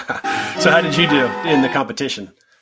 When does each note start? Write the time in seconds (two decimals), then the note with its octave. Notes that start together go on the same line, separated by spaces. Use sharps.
0.24 G#2 G#3 C#4 F#4
0.55 F3 F#3 D#4 E5
0.93 G3 B3 F#4
1.09 B4 G#5 A5 C6 F#6
1.47 E3 F4 D5 F#5 A#5